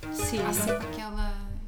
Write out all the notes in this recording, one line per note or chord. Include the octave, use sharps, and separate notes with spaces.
D#3
D4 G#4
C#3 G#3
D3 F3 G#3
B4 D5 E5
E2 D#3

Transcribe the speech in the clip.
Sim. Há sempre aquela,